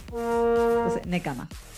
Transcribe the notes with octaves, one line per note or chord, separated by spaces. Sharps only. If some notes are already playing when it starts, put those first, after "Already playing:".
A#3 A#4